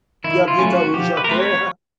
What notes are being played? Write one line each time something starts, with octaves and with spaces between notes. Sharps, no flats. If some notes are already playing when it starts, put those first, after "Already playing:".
D#3 E4
F4
F#3 A3 C#4
F#4
F3 G4
B4
A#4
A3 C4 B4
C#5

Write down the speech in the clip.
que habita hoje a Terra,